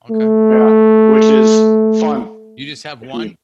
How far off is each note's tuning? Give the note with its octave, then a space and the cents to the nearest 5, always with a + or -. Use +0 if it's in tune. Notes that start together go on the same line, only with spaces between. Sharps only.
A3 -10